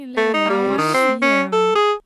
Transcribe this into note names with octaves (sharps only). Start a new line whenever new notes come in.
A3
D#4
G3
D#3
C4
C#4
A4
G#4